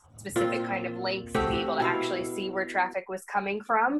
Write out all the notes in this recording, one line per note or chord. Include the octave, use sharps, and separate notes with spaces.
A#2 C4 F4
A3 C4 F#4 G4
B2 E4 F5